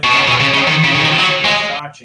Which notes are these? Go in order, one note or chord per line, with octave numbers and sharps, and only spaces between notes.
B2
C#3
B2
C#3
C#3
D#3
C#3
C#3
D#3
F#3
G#3